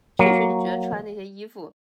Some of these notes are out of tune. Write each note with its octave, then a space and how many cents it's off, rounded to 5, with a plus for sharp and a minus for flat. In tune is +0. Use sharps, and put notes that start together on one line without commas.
F#3 +0 A#3 +0